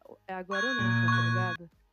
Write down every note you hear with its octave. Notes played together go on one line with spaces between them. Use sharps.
C#6 F#6 G#6
A#2
C#6 F#6